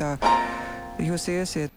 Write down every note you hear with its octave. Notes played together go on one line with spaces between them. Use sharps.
A#3 C4 F4 A#4 A#5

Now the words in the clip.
tā jūs iesiet